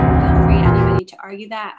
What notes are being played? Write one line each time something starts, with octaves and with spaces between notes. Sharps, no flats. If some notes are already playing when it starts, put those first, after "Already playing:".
Already playing: A1 D2 C3
E1
D2
E1
E1
A#2
G4